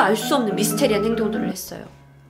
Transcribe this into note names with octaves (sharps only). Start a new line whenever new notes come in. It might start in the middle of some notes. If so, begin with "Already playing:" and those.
Already playing: E3 D4
B3 B4
E3 G#3 A3 B3 D4 A4
G#3 G#4
G#3 G#4
A3 A4
F#3 B3 D4 B4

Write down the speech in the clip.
알수 없는 미스테리한 행동들을 했어요.